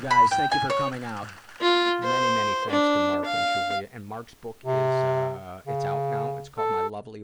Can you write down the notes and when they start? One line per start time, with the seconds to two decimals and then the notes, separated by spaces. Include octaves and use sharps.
0.11 B5
0.31 G5
0.52 G#5
0.70 C#5
1.61 F4
2.03 C5
2.70 D4
3.25 F5
4.66 C3
5.67 C#3
6.58 A4